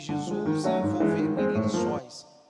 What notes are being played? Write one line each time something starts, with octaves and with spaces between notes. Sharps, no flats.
D3
F3 G#3
D#3
F#3 A3 C#4 F#4
G#2
E3 G#3
D#3
G#3 C4
A2
F3 A#3